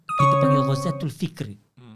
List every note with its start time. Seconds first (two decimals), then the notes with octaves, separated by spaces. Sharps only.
0.09 D#6
0.19 C#3 C#5 C#6
0.43 C4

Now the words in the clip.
kita panggil ghazatul fikri.